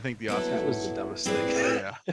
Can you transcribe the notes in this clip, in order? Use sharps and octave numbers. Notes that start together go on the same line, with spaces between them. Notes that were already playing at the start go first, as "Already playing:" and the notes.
F#3 B3 E4 A4
C4 E4 G#4 B4 D5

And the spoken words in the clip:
think the Oscars That was will the dumbest thing. Oh, yeah,